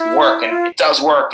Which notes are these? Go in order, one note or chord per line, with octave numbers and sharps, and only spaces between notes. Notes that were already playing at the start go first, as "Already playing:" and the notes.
Already playing: E4
F4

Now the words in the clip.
could work, and it does work.